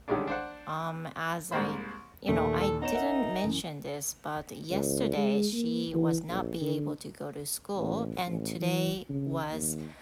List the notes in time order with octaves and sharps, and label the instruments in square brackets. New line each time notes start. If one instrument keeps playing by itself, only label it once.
[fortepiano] D3 D#3 G3 G#3 C#4 D4
D4 C5 F#5
C2 G#2 A#3 C5 B5
[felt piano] D#2 A#2 [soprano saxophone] A3
[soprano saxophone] A4
[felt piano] B3 C#5 E7 [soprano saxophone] D#4
[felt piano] A#4 E5 F#5
F#2 E3
[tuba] C#2
G#3
A#3
E3
A#1
D3
A1
A1
E3
C#3
D#2